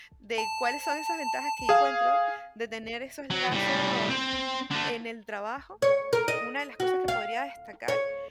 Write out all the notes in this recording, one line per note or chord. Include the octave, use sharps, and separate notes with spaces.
A5
G#4 F5
F#3
A2 G3
C4
D3 A3
C#5
A#4
D#5
F#4
F5
C#5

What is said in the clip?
de cuáles son esas ventajas que encuentro de tener esos lazos en el trabajo, una de las cosas que podría destacar